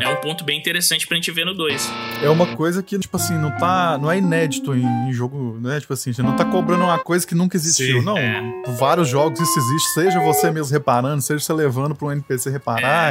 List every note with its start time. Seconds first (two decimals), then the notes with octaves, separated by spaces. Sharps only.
0.05 G4 C5 D5 G5
1.70 A#2 A4
3.17 G#2 E3 F4
3.56 C#2 C4 F#5
3.75 E3 A5
4.23 C4 C#4
4.83 D4 G5
6.24 A3 C4 C#4
6.69 C5
8.22 F#4
8.35 A#5
8.64 D#5
8.79 B4
9.18 E4
9.39 C6
9.86 A6
10.06 F#5
10.20 G#4
10.39 A4